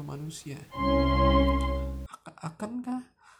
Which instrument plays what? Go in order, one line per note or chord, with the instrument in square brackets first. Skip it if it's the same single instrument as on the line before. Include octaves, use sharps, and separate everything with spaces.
[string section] C2 C#4 C6